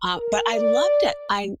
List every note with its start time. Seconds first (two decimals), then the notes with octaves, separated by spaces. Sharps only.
0.18 A#4
0.52 D5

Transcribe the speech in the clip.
um, but I loved it. I